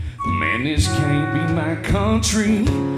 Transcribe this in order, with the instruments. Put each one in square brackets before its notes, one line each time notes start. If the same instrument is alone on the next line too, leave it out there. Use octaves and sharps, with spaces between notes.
[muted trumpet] C#6
[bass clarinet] A2 [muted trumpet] F#4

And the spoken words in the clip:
Man, this can't be my country.